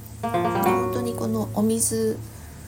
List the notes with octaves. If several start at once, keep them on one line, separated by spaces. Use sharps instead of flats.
A#3
F3
A#3
G3
F#3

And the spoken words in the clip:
で本当にこのお水